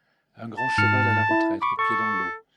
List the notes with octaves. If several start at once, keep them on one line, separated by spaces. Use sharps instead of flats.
A5
G#2 F6 C#7
E4
B5 C#6 D6
A4 C#6